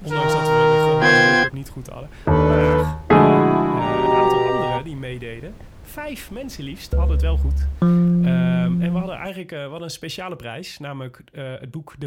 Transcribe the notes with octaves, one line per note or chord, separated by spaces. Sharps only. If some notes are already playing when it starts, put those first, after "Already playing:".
D#3 A#4
B3 F4 C5 G5 G#6
D#2 D4 A4 B4
D3 F3 G#3 A3 E4 F#4 G#4
B2 G4 A#5
C#2
F3